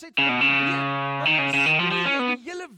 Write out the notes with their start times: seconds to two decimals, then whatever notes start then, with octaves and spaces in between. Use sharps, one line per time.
0.18 C#3
0.29 B2
0.41 C#3
1.25 D#3
1.39 C#3
1.53 C#3
1.66 D#3
1.79 F3
1.92 F3
2.05 C#4
2.19 B3